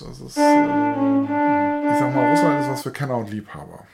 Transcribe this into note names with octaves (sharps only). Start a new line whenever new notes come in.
D4
D4
C#4
D4
D4
D4